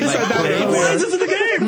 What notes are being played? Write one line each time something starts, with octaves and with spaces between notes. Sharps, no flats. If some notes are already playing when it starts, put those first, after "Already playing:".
G#3
B2
C4 B4 F5
D#3 B3
F#2 F#3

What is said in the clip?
like. Why is this in the game?